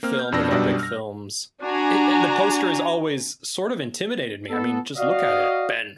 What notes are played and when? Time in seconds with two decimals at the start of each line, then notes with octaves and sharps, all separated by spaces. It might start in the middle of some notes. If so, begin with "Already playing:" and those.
0.03 A#3 C4 F6
0.19 G6
0.32 F2 B2 D4 E6 A#6
0.51 F#2 B2 G3 D4
0.79 F6 A#6
1.62 D4 F#4 G#5 A#5
4.49 B3 A4
4.97 F#4 D5 D#5 F5